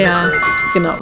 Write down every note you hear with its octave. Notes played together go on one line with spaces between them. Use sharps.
A6
E6
F#6
C7
C#6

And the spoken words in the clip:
ja genau,